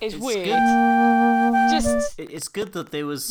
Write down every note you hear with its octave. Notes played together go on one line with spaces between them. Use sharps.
A#3 G5
G5
D5